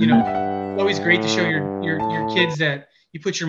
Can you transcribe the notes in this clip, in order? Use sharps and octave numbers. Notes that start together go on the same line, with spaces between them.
G2 G5
F#5
E5
F#5
A2
G2
A2 A5
A5
B4